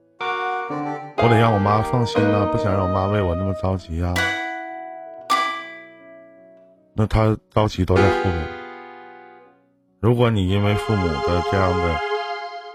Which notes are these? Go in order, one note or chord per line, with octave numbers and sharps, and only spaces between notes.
F#4 A#4 F#5 D6
D3 C4 D5
G4 A4 D5
D#3 A#3 G4 G#4 A#4 F5
A#3 D#4 B4 D#5
E4 F#5
E4 F4 D6
B3 F4 G4 G#4
G#4 F5 C6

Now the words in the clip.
我得让我妈放心呐，不想让我妈为我那么着急呀。那他着急都在后边。如果你因为父母的这样的